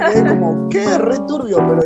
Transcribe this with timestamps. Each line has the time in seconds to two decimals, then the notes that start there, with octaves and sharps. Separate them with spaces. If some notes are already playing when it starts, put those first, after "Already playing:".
0.15 C#3 F#3 A3 C#4 F#4
0.86 G3 C#4 G4
1.56 E3 B3 D4 F#4 G4